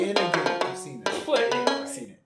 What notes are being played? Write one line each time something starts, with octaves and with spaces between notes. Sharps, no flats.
F3
F#3
F3
F#3
G3
A#3
B3
C#4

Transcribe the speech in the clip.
In a game, I've seen that. Play, yeah, right. I've seen it.